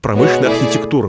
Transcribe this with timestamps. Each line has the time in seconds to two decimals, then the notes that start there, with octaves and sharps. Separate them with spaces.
0.14 B2 G#3 B3 F#4 C#5
0.43 A3 E4 G#4 D5